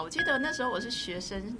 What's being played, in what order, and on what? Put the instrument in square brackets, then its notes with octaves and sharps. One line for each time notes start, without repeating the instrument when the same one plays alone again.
[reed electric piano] G#6